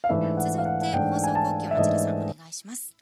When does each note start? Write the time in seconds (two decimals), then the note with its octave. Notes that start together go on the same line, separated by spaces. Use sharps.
0.04 F5
0.09 G#2 E3 A3 D4 E5
0.37 F#5
0.58 F5
0.65 F#5
0.81 F#5
0.93 G#2 E3 A3 D4 G5
1.24 G#5
1.35 A5
1.71 E5
1.77 G#2 E3 A3 D4 D#5